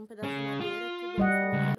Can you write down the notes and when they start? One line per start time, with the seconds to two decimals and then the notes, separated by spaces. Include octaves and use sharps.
0.23 C#4 G#4
0.60 F4
1.18 G3 D#5 F#5
1.53 C#2